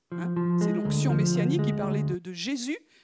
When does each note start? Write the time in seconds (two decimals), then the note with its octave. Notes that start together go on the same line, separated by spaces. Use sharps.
0.12 F3
0.36 F3
0.61 G#3
0.85 D2
1.10 F3
1.35 D2
1.59 G#3
1.83 D2